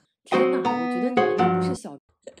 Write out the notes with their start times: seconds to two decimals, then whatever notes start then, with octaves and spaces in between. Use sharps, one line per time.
0.32 F#3 C4 F#4 C5 D#5 G5
0.65 B3 A#5
1.17 F#4 G#4 C5 C#5 F#5
1.38 G2 F3 F#3 F#5